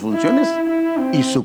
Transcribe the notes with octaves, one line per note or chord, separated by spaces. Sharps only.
E4
E4
C4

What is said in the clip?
funciones y su